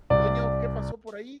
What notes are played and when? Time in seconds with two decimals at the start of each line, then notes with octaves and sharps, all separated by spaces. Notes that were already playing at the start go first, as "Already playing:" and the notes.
0.10 C2 D5